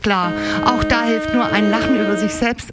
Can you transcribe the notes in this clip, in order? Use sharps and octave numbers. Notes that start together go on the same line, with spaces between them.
G#2 D#4
A2